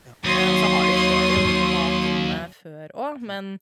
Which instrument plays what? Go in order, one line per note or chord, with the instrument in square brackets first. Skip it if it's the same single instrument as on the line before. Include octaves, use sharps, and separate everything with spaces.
[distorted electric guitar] D#2 [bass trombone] F#3 [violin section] C#5 C6 D#6